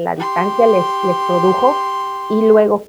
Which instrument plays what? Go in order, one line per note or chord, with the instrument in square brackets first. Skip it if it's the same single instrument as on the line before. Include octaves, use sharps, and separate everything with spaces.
[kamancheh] G4 C6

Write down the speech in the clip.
la distancia les, les produjo y luego